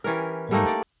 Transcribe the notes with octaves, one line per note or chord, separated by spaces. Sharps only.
E3 C#4 G4 A#4
G3 A3 A#3 D#4
D5